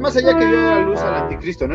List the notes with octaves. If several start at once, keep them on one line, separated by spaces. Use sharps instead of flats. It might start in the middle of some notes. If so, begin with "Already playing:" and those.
E4
E2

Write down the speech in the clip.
Más allá que dio la luz al anticristo, ¿no?